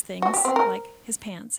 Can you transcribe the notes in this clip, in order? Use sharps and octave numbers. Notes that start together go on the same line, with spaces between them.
F#4
G4
C4
A#4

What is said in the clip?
things, like his pants,